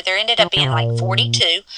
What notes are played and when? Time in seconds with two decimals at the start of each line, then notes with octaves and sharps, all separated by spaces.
0.39 F3
0.57 D3
0.64 C3
0.72 A#2